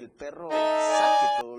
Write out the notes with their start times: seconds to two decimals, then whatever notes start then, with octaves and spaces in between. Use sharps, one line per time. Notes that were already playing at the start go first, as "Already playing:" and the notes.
0.50 D#4 A4 E5
0.89 D5 G#5